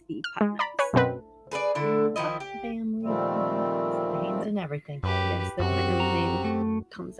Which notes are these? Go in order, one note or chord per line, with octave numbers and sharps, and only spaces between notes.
F6
G#3
D5 A#5 B5
B4 C#5 G#5
F#2 B2 C4 B4
G#4 B4 C#5 D5
D3 D4 E4 A4
D#3 F3 E4 D#5
G4
A#2 D#3 F3 G3 A3 C4
F#2 G4 B4
F#2 C4 F#4 G4 C#6
A#5
A3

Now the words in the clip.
the Putnams. In the Button family, Mhm. So the hands the- and everything. yes, the Putnam name comes